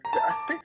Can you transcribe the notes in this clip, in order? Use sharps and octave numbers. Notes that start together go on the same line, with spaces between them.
A#5
A5
D6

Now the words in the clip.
I think